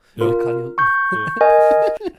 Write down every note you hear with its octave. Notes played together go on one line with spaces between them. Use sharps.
F4 A#4
C#6 G6
A#4 D#5 G#5